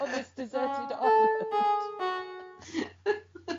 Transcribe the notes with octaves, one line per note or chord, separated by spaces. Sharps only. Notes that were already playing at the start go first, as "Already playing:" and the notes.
C#4
A4
G#4
F#4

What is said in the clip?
on this deserted island.